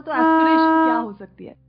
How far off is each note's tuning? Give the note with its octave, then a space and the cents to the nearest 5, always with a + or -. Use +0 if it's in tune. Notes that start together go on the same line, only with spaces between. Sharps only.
E4 -45